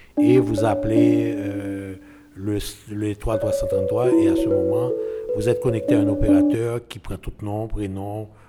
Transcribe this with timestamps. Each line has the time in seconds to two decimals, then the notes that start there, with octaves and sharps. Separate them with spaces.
0.17 D4 D5
0.58 C#5
0.96 D4 D5
3.33 C#5
3.42 D5
3.53 C#5
3.72 B4
4.04 F#4
4.12 E4
4.38 C#5
4.51 B4
4.90 A4
5.29 B4
5.69 C#5
5.88 D4 D5
6.07 C#5
6.28 D4 D5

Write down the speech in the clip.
et vous appelez euh, l'étoile 333, et à ce moment, vous êtes connecté à un opérateur qui prend tout nom, prénom,